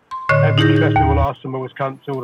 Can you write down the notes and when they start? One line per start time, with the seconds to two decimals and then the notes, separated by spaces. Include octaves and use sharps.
0.11 C6
0.29 A2 D3 C#5 D#5 F#6
0.58 D#4 E4 G#4 G6 A#6
0.76 G6
0.96 D#2